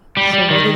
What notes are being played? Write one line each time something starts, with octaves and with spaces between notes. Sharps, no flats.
G3
G3
D#3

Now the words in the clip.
So what did